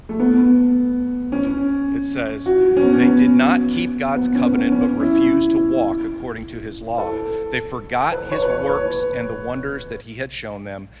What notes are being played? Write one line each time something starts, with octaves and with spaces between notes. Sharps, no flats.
A3
B3
C#4
F#4
C#4
B3
C#4
B3
B3
C#4
B3
C#4
E4
A4
B4
C#5
B4
C#5
B4